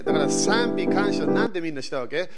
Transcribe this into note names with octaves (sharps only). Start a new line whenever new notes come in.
D3 G3 B3 E4 G4
D3 G3 B3 E4 G4
D3 G3 B3 E4 G4
D3 G3 B3 E4 G4